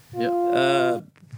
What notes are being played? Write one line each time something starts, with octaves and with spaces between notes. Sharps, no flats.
F4